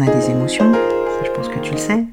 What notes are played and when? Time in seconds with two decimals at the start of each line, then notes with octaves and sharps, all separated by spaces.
0.07 A#2 D#4 G#4
0.23 C4
0.39 F3
0.57 F3 C5
0.73 F4 G#4 A#4
0.89 G#4
1.06 G#4
1.23 C5
1.40 A#3
1.55 D#3
1.73 D#4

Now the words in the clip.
a des émotions. Ça, je pense que tu le sais,